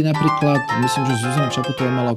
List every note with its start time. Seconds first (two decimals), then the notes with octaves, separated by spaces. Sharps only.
0.14 D4 G4 B5
0.28 C6
0.41 G#5
0.55 A5
0.69 C4 F4 A4 A#5
0.82 A5
0.96 G#5
1.10 G5
1.23 C4 F4 G#4 F5
1.37 D#5
1.50 D5
1.64 C5
1.78 A3 C4 F4 G#4 A#4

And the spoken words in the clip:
napríklad, myslím, že Zuzana Čaputová mala